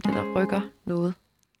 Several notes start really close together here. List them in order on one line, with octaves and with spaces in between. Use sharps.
G#3 C#4 C5 G#4